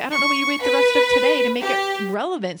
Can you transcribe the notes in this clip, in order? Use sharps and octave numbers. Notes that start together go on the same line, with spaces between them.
C#6
B4
G4